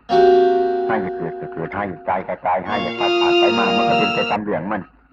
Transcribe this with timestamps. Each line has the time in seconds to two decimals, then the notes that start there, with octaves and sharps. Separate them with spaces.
0.09 A#3 C4 F#4 G4
2.67 A#2 F5 C#6
2.98 F4 D#6 F6
3.49 G3 A#3
3.90 E6 F6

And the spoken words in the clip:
ให้จะเกิดก็เกิดให้ใจกระจายให้จะพัดผ่าไปมาก มันก็เป็นไปตามเรื่องมัน